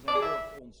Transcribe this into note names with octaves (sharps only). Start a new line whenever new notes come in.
D5
G#4
E5